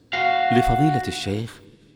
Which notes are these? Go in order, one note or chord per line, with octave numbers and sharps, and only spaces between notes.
F#4 F5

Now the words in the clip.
لفضيلة الشيخ